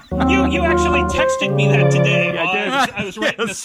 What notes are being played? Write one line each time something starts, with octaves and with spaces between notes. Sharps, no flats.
D#2 F#3 C4
F4
C5
C#3 G3
F3 D5